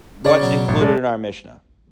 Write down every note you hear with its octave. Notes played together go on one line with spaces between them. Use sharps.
C#3 D4 C#5 D5
B2 F#3 B3
A1
G#3 A4 D5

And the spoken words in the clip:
what's included in our Mishnah.